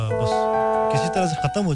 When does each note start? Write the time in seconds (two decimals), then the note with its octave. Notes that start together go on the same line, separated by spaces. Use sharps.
0.10 A3 B4
0.32 F#5
0.53 G5
0.75 F#5
0.95 G5
1.16 F#5
1.38 F#5